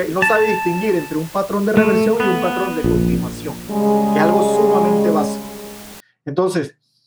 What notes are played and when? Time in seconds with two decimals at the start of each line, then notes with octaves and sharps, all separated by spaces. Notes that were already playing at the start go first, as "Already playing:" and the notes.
0.22 A5
1.77 A3
2.20 B3
2.84 A#1
3.70 C#3 G3 G#3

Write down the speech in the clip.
Él no sabe distinguir entre un patrón de reversión y un patrón de continuación que es algo sumamente básico. Entonces,